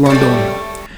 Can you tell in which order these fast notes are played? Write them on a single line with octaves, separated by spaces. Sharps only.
C#4 G3 A3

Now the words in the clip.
Londonio.